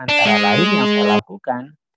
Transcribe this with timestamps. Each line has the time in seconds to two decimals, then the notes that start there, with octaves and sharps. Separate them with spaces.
0.09 D4
0.26 G#3